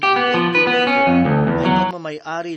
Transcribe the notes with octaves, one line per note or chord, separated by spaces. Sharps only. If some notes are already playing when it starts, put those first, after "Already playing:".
G4
B3
F3
B4
B3
C#4
F2
D2
E2
F#3